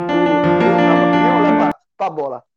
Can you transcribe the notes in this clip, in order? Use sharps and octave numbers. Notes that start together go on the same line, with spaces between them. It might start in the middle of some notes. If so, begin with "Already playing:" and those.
Already playing: F3
D4
D4
F3
A#3
D4
D4
D4
D4
A3